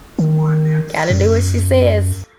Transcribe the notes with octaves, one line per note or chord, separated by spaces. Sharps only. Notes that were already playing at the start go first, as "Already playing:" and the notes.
D#3
F#2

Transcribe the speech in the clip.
put some more in there. Gotta do what she says.